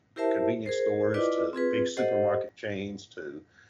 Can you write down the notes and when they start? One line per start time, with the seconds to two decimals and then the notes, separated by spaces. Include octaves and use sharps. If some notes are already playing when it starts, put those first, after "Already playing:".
0.16 E4 G4 A#4 C5 E5 A5
0.66 G#4 A#4 C5
1.14 E4 F4 B4 D5 D#5 D6
1.53 C4 F4 G#4 B4
1.97 G4 A4 C5 D#5 F#5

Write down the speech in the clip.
convenience stores to big supermarket chains to